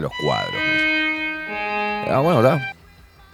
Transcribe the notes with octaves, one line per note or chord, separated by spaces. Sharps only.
B5
D#4
G#3
G5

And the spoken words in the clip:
los cuadros, me dice. Ah, bueno, está.